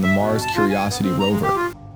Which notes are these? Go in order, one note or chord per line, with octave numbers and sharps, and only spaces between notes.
E5
B2
A5
F4
G#5
B3
C4
A#5
G#3
G4
F4